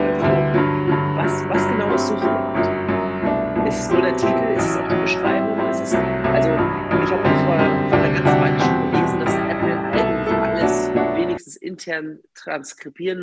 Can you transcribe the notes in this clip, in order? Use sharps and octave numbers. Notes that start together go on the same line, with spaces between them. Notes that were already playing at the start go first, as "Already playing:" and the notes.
Already playing: D2 D3 G3 B3 E4
D2 D3 G3 B3 E4
G2 D3 F#3
G2 D3 F#3
G1 G2 F#3
G1 G2 F#3
G2 F#3 A3 C4 G4
G2 F#3 A3 C4 G4
G1 F#2 F#3
G1 F#2 F#3
C2 B2 A3 D4
C2 B2 A3 D4
B2 F#3 C4 E4 G4
B2 F#3 C4 E4 G4
A1 A2 F#3
A1 A2 F#3
A2 G3 C4 E4
A2 G3 C4 E4
C2 C3 F#3 A3
C2 C3 F#3 A3
A1 G2 F#3
A1 G2 F#3
F#2 D3 G3 C4
F#2 D3 G3 C4
D2 C3 G3 D4 F#4
D2 C3 G3 D4 F#4
E2 B2 G3 C4 F#4
E2 B2 G3 C4 F#4
A1 A2 G3
A1 A2 G3
C2 B2 A3 E4 A4
C2 B2 A3 E4 A4
B2 F#3 A3 D4 F#4
B2 F#3 A3 D4 F#4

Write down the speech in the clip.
Also was, was genau ist suchrelevant? Ist es nur der Titel? Ist es auch die Beschreibung? Ist es, also ich habe mhm. auch vor, vor einer ganzen Weile schon gelesen, dass Apple eigentlich alles wenigstens intern transkribieren